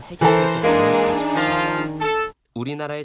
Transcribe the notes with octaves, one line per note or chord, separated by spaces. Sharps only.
E3 A4 A#4 C5
G#3 A#3 D4 D#4 G#4
D#3 F3 F4
A4